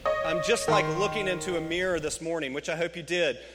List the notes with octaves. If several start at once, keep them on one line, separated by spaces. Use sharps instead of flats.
C#5 D#5
D#3 C6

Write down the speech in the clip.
um, just like looking into a mirror this morning, which I hope you did,